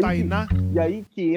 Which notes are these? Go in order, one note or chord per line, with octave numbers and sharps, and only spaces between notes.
F2
F#2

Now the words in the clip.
que- Tainá? E aí que